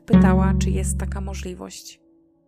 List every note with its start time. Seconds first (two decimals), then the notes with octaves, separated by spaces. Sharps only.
0.13 C#2 F#3